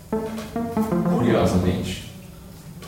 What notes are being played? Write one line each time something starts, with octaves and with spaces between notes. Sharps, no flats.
A3
A#3
A3
F3
F3
A#2
A2
F#2
F#2
F#2